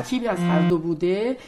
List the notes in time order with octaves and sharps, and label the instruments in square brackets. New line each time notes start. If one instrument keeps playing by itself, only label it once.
[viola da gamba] F3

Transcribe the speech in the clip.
ترکیبی از هر دو بوده.